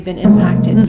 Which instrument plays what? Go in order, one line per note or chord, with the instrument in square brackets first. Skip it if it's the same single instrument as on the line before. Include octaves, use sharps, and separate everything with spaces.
[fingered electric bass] C3 F#3 A#3 [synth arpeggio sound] F3 G#3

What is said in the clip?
been impacted. Mm-hmm.